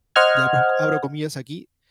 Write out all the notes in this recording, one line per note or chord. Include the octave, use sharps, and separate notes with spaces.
C5 D#5 F#5 F6 G#6